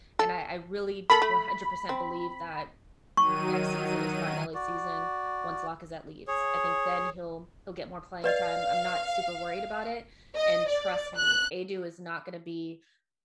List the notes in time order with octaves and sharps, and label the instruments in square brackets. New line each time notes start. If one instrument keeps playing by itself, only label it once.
[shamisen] A4
[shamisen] A#3 A4 [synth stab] B5
[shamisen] A3
C4
[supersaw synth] D#3 F#3 D#7 [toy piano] C#6
[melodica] F#4 D5
G#4 C#5
[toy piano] B4 D5 D#5 [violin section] F5
[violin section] D#5
D5
F#6